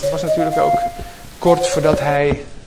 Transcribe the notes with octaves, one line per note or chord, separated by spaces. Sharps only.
C#5
D#5
F5
F5
F#5
C5
C#5
D5
C#5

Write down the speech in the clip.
Het was natuurlijk ook kort voordat hij